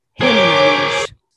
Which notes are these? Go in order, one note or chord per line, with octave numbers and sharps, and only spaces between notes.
G#4 A#4 C5 C#5 G5 A#5 D6